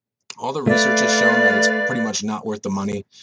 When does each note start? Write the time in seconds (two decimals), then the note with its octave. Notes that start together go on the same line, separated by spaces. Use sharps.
0.67 A3 B4 D5 F5